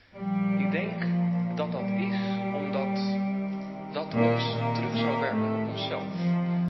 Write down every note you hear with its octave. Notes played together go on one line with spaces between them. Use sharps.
A#2 F3 G3
F3
G3
C3 D#3
A#2 A#3
A#2 A#3
A#2 A#3
A2 A3
G3
F3